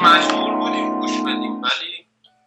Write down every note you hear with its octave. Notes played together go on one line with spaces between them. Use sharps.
A3 B3 C#4 D#4 F4